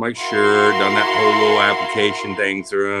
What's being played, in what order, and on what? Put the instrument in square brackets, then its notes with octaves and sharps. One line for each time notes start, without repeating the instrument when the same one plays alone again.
[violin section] E4 F#4 A#4 F5 C6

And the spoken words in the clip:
like, sure. Done that whole little application thing through